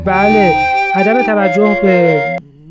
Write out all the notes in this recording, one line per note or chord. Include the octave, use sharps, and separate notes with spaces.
G4 G5
D#4
C5
G4
G4
D#4
C#5 F5
F4 F5
A#4 F5
C#5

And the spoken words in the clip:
بله عدم توجه به